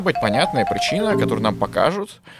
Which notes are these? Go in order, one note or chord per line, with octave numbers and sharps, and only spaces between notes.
F5
D#5
G5
G#5
G5
F5
F5
D#5
G#4
A#2 F3 A#3 C#4 G4